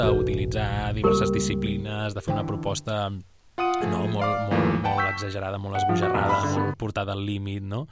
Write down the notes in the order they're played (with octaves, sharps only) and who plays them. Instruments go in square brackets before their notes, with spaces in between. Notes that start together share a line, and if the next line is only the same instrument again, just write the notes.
[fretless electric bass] E1 A1 [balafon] F#4 A4 B4
[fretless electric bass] C#2 G3 A#3 [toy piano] G4 A#4
[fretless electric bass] D3 E3 [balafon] C5 G5
[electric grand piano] F4 F#5 D#6 D#7
F3 A3 G#4
D5 F5 D6
D#2 E3 F3 A3 A#3
B4 F#5 G5 A5
C#6 E6 G6 B6
[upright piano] F#5
F3
F#4
F1
B5
D3
B3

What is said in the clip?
d'utilitzar diverses disciplines, de fer una proposta no, molt, molt, molt exagerada, molt esbojarrada, Sí. molt portada al límit, no?